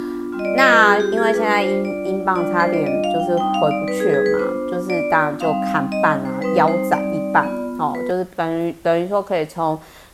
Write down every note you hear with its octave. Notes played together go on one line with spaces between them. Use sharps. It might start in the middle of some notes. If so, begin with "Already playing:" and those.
Already playing: B3 D4 F4
G3 C4 F4
D#5
D5
D#5
B4
G#4
G4
G#4
G3 D4 F4 B4
C5
D5
G3 D4 F4 D5
C5
D5
D#5
F5
G5
G3 C4 D#4 G5
F5
D5
B4
G#4
B4
G#4
B4
B3 D4 F4 C5
D5
G3 C4 D#4 F5
D#5
C5
G3 C4 D#4 B4
C5
D5
B3 F4
B4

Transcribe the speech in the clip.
那因为现在英英镑差点就是回不去了嘛，就是当然就砍半啊，腰斩一半，哦，就是等于等于说可以从